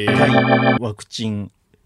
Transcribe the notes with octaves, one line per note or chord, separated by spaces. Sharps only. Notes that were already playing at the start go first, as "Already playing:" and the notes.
B2 A3 C4 D5 G5